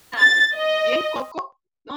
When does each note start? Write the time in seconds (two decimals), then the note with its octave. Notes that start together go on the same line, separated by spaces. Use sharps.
0.19 A6
0.55 D#5